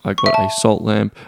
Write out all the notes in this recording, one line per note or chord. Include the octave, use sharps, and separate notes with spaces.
C#6
E5
A5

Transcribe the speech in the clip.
I got a salt lamp.